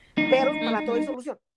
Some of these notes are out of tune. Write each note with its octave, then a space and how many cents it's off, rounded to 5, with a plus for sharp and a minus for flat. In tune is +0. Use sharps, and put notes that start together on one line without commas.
D#4 -15